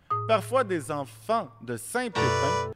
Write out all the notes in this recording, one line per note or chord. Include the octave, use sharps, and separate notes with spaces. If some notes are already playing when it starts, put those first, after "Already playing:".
A2 D#6
F#2 B2 A3 G4 B4 D5 A#5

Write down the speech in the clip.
Parfois, des enfants de Saint-Pépin